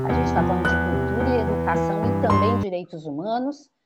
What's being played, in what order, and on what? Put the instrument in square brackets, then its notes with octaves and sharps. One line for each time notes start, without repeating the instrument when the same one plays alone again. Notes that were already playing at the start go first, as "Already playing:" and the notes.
Already playing: [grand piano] C3
E2
F3
E2 F#6
C3
E2
E3
E3
G2
G2 C6